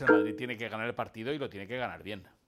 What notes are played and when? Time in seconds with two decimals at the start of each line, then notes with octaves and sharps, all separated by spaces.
0.07 D#4 A4 B4 F6 G6 G#6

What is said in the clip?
el Madrid tiene que ganar el partido y lo tiene que ganar bien.